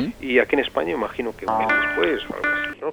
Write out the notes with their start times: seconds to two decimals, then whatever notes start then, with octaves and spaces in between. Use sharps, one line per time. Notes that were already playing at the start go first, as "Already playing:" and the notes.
1.48 A2
1.69 D4
2.44 D4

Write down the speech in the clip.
Y aquí en España imagino que un mes después o algo así, ¿no?